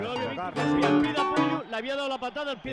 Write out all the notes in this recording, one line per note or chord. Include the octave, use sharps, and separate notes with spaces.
A#5
D3 A#3 C4 D4 A5
D3 F#3 A#3 D4 G#4 C#5
B2 A3
F#4 G5 A5
E2 C#3 C#4 D#4 B4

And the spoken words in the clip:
Yo había visto que al pie de apoyo le había dado la patada al pie